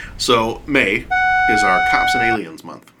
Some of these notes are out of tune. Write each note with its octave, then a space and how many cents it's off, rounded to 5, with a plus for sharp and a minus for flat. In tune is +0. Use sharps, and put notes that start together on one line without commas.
F#5 +5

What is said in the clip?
So May is our Cops and Aliens month.